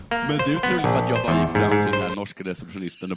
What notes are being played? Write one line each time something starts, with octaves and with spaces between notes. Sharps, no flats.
A#3
C5
B3
A#1
C5
E2
G#2
G#2
C5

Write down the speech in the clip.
Men du tror liksom att jag bara gick fram till den här norska receptionisten och